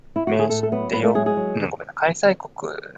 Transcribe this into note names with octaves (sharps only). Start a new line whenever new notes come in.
E4
F#4
G#4
A2 A3 A4
A4
F#3 B3 B4
A2 B3 B4
A3 A4
F#3 G#3 G#4
G#3 G#4
F#3